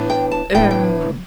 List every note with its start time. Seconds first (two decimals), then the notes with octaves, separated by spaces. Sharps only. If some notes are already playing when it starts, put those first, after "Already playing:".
Already playing: A2 E3 B3 D4
0.10 G5
0.31 A5
0.55 A2 E3 B3 D4 G5
0.71 G5